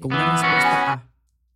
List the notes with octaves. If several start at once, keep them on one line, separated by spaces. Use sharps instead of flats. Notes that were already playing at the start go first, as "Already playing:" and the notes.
E3 B3
B3 C#4 F#4
G#5